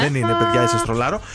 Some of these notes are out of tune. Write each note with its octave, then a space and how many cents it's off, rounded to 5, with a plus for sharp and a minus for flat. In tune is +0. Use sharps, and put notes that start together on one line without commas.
F4 -40